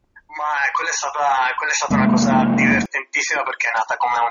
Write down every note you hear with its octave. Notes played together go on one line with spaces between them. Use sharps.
F1 G#3 A#3